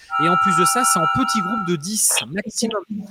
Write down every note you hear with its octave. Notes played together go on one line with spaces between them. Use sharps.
G5 A#5 E6 F6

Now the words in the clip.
Et en plus de ça, c'est en petit groupe de 10 maximum.